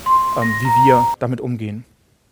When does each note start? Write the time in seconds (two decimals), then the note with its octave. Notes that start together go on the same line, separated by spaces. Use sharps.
0.06 C6
0.42 A#6
0.65 A#5